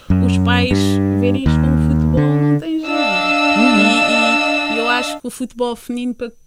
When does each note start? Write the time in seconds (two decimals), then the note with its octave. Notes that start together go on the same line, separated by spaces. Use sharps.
0.10 F#2
0.71 G2
1.46 D#2
2.17 D3
2.86 D4 D#5 F5 E6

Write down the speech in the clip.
os pais verem isto como futebol não tem género. E, e- e eu acho que o futebol feminino para